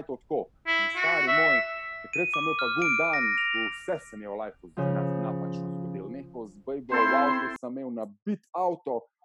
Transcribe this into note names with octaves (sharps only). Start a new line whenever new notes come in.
E4
F#4
E5
D#7
D6
F6
D7
A#6
F7
C#3 F3
C4 E4 A4 C5 C6